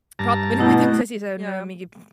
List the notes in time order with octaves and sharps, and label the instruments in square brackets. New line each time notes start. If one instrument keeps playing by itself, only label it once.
[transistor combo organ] G2 A5 A#5
[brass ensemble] B2 [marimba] A3 E4 G6